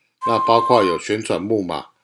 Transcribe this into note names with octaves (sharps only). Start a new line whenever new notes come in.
C6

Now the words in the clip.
那包括有旋转木马，